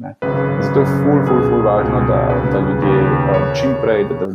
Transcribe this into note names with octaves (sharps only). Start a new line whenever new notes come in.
G#1 F#2 C#3 B4
G#1 F#2 C#3
C#2 B2 G#4
C#2 B2
D#2 C#3 B4
D#2 C#3
C#5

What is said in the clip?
In zato je ful, ful, ful važno, da, da ljudje um, čim prej, da, da,